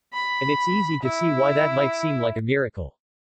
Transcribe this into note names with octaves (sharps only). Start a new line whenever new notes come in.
B5
E4